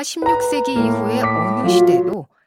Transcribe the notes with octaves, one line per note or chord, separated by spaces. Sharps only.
B4 A#5
A2 A#3 A#4
D6 B6
F#3 F4